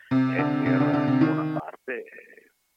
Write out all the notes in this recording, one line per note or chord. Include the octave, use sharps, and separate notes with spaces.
C3
D3
C3
D3
D3
C3
D#3